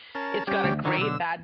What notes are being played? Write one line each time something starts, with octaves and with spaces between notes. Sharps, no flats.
C#4 A#4 A5
G3 C#4 G4
D2
D3 D#3 D#4 C#5
B1 D3 E6